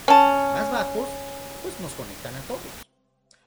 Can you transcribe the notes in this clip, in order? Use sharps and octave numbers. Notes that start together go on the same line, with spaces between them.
C#4 A5